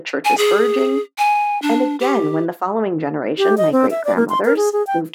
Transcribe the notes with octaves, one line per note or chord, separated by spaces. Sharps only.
G#5
G#4
G#5
D4
G4
G4
D#5
C4
E5
D5
A#3
C6
A#4
G#4
G#4
G5